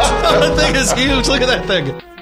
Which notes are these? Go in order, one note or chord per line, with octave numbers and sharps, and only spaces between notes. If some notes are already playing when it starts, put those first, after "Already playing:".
Already playing: E2 A#4 C#5 D#5
G#4
C#3 E3 G#3 B4
A#4
F#4
F#4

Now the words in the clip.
Oh, the thing is huge. Look at that thing.